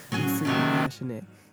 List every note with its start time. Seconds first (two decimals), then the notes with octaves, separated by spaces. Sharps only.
0.12 A2 F#3 C#4 G#4
0.45 D#2 C3 D#3 F#3 A3 C#4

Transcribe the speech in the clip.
be free, be passionate,